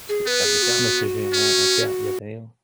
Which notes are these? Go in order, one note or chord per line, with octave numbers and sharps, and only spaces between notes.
G#4
B3 B4
G#4
F#4
C#4